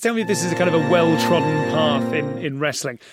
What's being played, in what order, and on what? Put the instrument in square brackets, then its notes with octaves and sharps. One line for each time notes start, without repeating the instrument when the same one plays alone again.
[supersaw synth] G2 A#3 A#6 [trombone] A#2 [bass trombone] C4 [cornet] A5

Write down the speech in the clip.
Tell me if this is a kind of a well-trodden path in in wrestling.